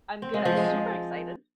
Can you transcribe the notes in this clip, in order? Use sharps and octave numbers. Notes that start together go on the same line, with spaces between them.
C4
G#3
F3
G#3